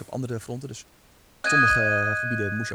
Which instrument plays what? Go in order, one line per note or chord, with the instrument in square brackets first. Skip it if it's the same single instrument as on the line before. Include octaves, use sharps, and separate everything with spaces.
[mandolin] D#5 [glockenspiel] F#6 G#6 D#7